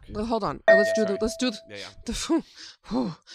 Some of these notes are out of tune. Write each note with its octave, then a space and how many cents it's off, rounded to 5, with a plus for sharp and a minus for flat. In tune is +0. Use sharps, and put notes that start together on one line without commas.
E5 -5